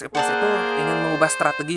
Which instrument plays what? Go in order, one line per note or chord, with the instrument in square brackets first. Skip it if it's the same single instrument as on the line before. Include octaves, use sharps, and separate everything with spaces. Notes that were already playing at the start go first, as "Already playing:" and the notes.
[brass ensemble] A#3 G#4 [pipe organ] C5 [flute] D5 [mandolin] F#5 A5 F#6